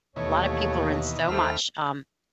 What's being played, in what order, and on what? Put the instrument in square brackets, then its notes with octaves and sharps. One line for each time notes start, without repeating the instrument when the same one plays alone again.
[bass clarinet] D#2 [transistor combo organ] B2 D#3 E3 [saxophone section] A3 C#5
[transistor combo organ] D#2 B5 F6 [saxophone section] A3 C4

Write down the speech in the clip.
a lot of people are in so much um,